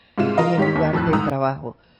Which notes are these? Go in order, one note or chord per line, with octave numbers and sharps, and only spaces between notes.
G#2 C3 G#3 F4 E7
F4 A#4 D#5 F5
G#2 G4 C#5 B6
D#2
F2 A2 F3 E6 F#6
G#2 D#3 A#5 D#6 E6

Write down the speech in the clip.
en el lugar de trabajo.